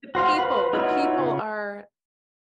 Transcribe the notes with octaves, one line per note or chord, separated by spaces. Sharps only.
F#4 C5 F5
B4 B5
D#4 F4 F#4 C#5 E5
C#3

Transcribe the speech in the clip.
The people, the people are